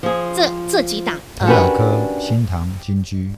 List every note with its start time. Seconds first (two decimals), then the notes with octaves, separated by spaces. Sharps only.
0.03 F3 G#4
1.46 C#4 D4 F#4 G4 A#4 B4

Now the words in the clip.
这这几档，台表科、新塘、金居。